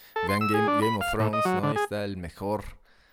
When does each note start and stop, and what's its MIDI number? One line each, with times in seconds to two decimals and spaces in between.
0.16 0.27 69
0.29 0.38 84
0.41 0.53 88
0.54 0.67 68
0.67 0.80 62
0.82 0.96 83
1.01 1.13 77
1.20 1.28 45
1.33 1.45 75
1.45 1.59 54
1.63 1.72 50
1.76 1.85 68